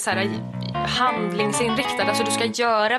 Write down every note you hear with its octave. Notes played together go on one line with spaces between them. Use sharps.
A2
B1
B1
D2 F4
B3
D4
F3
C#3 C#4
D4
D2
F#4
B3
G#4
A2 C#4
A2